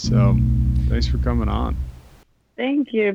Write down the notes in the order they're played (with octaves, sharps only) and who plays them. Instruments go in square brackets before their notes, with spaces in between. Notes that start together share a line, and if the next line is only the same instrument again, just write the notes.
[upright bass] D1 B1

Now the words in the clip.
So, thanks for coming on. Thank you.